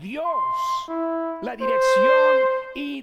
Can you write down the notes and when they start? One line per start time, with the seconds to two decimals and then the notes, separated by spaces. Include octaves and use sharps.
0.25 C6
0.88 E4
1.62 C5